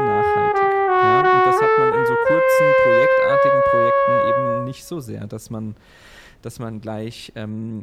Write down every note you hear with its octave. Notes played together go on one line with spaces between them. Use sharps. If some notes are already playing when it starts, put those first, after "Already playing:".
Already playing: G#4
G4
F#4
F#4
A4
A#4
C5
C#5